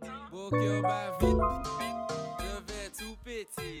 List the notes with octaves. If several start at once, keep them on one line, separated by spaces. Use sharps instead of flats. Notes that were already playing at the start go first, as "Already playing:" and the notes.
A#2 D4 B4 C#6 A6 C#7
C#5 F#5 C#6
G#1 D#2 A3 F4 F#4 B4
E5 F5 C6 D#6